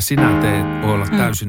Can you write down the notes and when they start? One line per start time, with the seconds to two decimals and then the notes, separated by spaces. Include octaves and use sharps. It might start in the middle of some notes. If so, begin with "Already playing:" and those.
0.17 D#2 D#3 G#3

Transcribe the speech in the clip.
sinä teet, voi olla mm. täysin